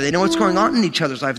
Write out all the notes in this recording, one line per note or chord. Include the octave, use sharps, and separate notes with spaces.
E4